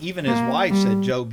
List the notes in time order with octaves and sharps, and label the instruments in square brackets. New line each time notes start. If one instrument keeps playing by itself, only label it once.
[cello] A#3
G3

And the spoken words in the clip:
even his wife said, "Job,